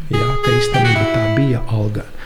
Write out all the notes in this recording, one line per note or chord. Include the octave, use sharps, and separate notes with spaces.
G#4
G#4
G4
F#4
E4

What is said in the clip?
Ja, ka īstenībā tā bija alga.